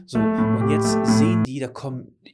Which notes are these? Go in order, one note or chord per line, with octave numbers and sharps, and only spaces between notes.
A3
A2
G4
A3
A2